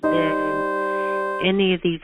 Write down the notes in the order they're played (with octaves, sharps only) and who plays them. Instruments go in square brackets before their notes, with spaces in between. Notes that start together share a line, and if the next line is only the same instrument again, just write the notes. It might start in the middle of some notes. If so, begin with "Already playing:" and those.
[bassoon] G3 [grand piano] D#4 [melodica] C5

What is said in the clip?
than any of these